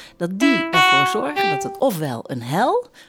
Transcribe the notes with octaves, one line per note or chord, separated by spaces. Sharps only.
E4
F#4
G4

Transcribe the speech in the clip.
dat die ervoor zorgen dat het ofwel een hel